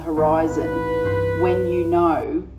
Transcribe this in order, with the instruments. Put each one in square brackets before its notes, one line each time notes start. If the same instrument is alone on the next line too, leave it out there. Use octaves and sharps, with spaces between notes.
[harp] A1 C4 D#4
[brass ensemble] B4
[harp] G2 C5 C6